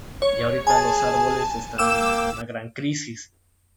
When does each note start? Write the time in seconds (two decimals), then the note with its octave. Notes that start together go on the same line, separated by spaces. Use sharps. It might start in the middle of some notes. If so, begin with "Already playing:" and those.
0.22 C#5
0.67 G#4 G#5 A5
1.78 A#3 G5 D6 E6 E7